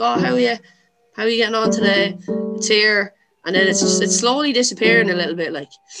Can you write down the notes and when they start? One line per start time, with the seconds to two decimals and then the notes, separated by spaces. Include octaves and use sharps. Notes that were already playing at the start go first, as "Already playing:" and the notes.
0.15 E3 F#3
1.65 G3 A3
1.80 G3 A3
1.96 F3 G3
2.28 G3 A3
3.56 G#3
3.69 G3
3.81 F#3 G#3
4.84 F3 G3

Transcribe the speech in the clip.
oh, how are you? How are you getting on today? It's here, and then it's it's slowly disappearing a little bit, like.